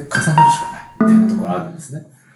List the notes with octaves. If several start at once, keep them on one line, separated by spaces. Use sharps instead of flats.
G6
A#5
A3